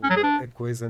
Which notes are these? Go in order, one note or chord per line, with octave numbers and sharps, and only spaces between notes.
C#4
F#3
G#4
D4